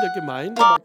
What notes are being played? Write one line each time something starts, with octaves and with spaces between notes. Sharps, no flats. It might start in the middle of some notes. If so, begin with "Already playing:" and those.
Already playing: F#5
F4 A#4 D5